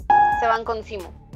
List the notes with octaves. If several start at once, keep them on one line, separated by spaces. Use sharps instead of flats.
G#5